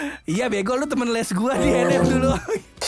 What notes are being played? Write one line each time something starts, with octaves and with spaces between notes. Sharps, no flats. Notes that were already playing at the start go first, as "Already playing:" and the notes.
F3 D#5
E2 B3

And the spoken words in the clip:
Iya bego lu temen les gue di NF dulu